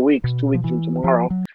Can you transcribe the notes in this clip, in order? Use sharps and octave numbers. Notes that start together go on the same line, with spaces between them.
B2
F3
E3
F3
F#3